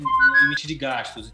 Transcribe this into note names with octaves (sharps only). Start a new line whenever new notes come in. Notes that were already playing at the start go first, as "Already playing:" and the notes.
C6
F#6
G#6